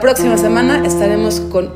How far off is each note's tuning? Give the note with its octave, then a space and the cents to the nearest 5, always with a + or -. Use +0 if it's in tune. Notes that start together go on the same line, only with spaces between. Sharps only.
F3 -25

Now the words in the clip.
próxima semana estaremos con